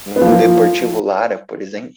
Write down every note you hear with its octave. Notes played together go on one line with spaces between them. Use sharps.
B3
F3
A#3
F3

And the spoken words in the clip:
Um Deportivo Lara, por exemplo.